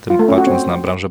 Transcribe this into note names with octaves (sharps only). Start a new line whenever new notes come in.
F4
A3
C#4
F#4
C4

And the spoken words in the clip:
tym patrząc na branżę